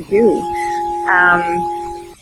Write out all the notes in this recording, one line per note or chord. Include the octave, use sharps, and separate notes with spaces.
F4 G4 G#5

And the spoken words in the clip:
do. Um,